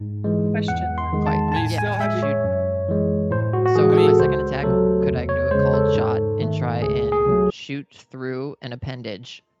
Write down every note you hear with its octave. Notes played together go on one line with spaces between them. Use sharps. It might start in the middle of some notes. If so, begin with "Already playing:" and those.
Already playing: G#2
E3 G#3
E2 F#5
C6
D#3 G#3
A5
A5
A2 G#5
G#5
G#3 E5
C#5
F#2
E3 G#3
A2 C5
F#4
F#4
E3 G#3 G#4
A4
C#2 C5
C3 F#3 A3 A4
E2
C#5
C#3 G#3 C5
A4
G#2
D#3 A3
C#2 G#4
G#4
C3 F#3 A3